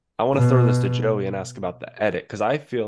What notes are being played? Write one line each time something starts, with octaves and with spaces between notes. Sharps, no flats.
B2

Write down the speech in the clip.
I want to throw this to Joey and ask about the edit because I feel